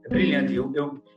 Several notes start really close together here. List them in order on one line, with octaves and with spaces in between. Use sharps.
B3 G3 C4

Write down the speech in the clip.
É brilhante. Eu, eu,